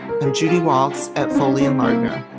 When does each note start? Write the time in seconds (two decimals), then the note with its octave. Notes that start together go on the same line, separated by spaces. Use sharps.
0.09 A#4
0.24 G#4
0.41 G#4
0.56 F4
1.19 D#4
1.30 C4
1.35 C#4
1.51 D#4
1.61 C#4
1.67 C4
1.82 A#3